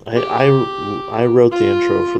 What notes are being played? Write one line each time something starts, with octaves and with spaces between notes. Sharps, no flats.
G4
F4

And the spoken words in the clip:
I, I, I wrote the intro for